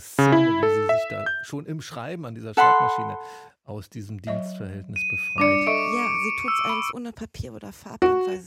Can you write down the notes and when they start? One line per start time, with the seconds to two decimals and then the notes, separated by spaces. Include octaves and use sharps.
0.19 C#3
0.32 E4
0.63 A4
0.89 E5
1.26 G6
2.57 A4 F#5 B5 C6
4.27 F#3 D#5 E5
4.96 D#7
5.38 G3 D4 D5 D6 C#7
5.67 A4 D#5 E5 C#6 D7
6.48 E6
6.69 B5
8.02 F#4